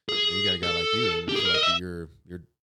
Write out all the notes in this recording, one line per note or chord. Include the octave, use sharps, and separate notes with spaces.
G#4
A4
G4
G#4
A#4
D#5
E5